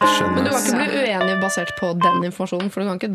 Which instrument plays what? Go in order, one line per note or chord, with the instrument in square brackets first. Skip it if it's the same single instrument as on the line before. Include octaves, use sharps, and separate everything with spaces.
[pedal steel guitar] G#3 D4 [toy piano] D#4 C5 C6
[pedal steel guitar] D5 [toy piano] E5
[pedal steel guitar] C5 [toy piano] C6